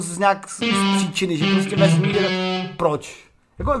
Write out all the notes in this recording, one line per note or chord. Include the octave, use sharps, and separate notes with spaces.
A#3
G3
G3
E3
F#3